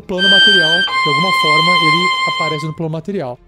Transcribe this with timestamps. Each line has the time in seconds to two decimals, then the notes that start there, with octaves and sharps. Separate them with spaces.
0.20 G6
0.90 C6